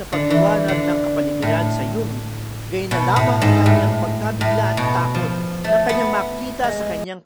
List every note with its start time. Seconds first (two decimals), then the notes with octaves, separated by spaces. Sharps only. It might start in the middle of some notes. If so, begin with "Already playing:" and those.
0.12 D3
0.30 E3
0.68 D3
1.42 A2
2.91 B2
3.16 A2
3.42 G#2
3.66 A2
4.41 A2
4.77 B2
5.14 F3
5.64 A3
5.89 B3
6.64 G#3